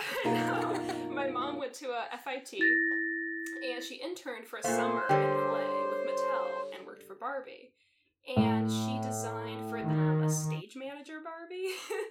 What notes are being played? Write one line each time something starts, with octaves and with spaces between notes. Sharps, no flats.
F#2 B2 A#3 D#4 F4 A#5
E4 A6 A#6
A#2 A3 A#3 C5 F5
D3 G3 G4 A#4 C#5
A2
D#3